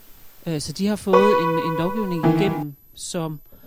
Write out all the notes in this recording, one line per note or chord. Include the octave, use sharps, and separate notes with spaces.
B4 C#6
D#3 E3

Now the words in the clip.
Øh, så de har fået en, en lovgivning igennem, som